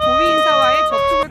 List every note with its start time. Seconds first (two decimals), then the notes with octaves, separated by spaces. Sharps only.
0.01 D#5
0.92 C#5